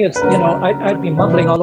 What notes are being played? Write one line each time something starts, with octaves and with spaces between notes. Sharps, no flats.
B4
D2 C#3 F#3 A#4
E2 C3 E3 G3 A#3 B4
B4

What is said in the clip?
is, you know, I, would be mumbling all